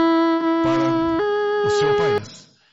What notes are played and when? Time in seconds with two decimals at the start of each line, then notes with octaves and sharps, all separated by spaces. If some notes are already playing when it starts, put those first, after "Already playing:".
Already playing: E4
0.44 E4
1.19 G#4